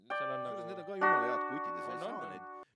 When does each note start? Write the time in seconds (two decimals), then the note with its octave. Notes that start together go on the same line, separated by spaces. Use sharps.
0.10 D5 G5
1.01 D4 F#4